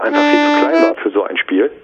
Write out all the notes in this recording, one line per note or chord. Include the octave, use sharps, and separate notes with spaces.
D4
E4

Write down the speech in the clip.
einfach viel zu klein war für so ein Spiel.